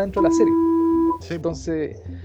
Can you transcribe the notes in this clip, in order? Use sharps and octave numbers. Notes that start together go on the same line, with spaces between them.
E4